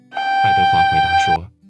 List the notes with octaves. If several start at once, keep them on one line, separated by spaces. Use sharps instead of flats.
G5